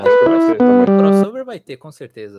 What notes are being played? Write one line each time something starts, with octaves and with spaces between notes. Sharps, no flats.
B4
E4
B3
G3